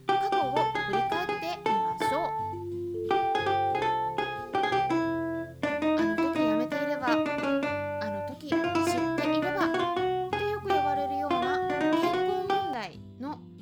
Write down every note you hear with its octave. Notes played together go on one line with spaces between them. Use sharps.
G4
G4
A4
G#4
G4
G#4
G#4
A4
A4
G4
G#4
G4
G#4
A4
G#4
G4
G#4
G4
E4
D4
D#4
E4
E4
D#4
D4
D#4
D4
D4
C#4
D4
E4
F4
E4
F4
E4
D4
D#4
D4
E4
F#4
F4
F#4
G#4
G4
F4
F#4
D4
D#4
E4
F4
F#4
G4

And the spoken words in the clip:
過去を振り返ってみましょう。あの時やめていればあの時知っていればってよく呼ばれるような健康問題の